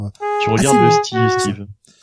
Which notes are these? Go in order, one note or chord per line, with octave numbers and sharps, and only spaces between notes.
G#4
G#4
F#4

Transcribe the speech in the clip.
euh, Tu regardes Assez le style, ça. Steve.